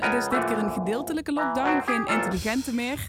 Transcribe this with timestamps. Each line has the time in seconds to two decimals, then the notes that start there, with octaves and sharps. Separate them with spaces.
0.02 C#2 B3 A#4 G#5
0.31 A#1 D3 E3 A3
1.36 E3 A#5
1.63 B2 F#3 C4
1.88 G4 G#4
2.08 A1 A#2 F4 A4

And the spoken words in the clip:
Het is dit keer een gedeeltelijke lockdown, geen intelligente meer.